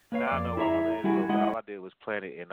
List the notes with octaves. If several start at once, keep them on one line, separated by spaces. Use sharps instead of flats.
A#3 B4 C#5 F5
F2 D5
E4 G#4 D5 E5 A#5
G3 E4 F#4 G#4
G#3 E4 D#5 F#5